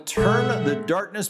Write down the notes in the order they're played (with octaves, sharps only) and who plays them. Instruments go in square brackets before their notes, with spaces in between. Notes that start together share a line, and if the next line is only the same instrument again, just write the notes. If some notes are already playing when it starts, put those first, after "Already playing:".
[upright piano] G#2 [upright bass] B2 F#3 [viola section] G#4 E5 F#5 [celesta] A4